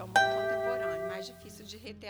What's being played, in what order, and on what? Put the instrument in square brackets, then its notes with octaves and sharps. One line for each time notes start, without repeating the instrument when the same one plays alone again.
[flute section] G4 E5 [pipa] G5 [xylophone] G6